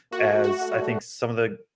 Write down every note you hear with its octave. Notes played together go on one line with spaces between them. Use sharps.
A#3 F#4
A3
F#4
A3
G3
A3